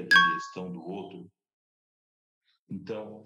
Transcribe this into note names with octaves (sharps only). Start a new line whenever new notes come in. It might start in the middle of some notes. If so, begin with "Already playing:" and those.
C#6 G6 G#6